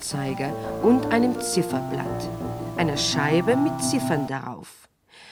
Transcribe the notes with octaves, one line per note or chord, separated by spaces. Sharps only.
G3
G3
A2
A1
A2
D4
F3
A#3
F3
C3
F3
A#1
E3
A#1
E3
A#1
E3
C3
E3
C3
E3
C3
C3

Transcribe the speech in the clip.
Zeiger und einem Zifferblatt, einer Scheibe mit Ziffern darauf.